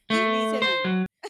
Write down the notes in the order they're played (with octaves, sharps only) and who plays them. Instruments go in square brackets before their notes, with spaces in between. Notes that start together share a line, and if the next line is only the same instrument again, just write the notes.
[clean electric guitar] A3
C5
F#3